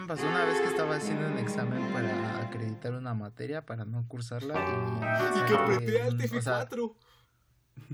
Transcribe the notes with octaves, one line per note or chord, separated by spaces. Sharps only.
C4 F4 F#4 G#4 A4
D#3 G3 G#3
G3 A3 C4 F4
F#2 G4 A5
D#4 E5 G5
D4 F#4
G2 C#3 A4